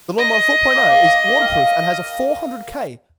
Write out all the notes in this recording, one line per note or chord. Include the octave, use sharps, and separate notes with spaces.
D#5
A#3 D6 D#6
A#4 F5 G5